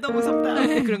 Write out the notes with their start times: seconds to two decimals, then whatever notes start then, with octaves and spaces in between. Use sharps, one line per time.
0.08 A#3
0.26 D#4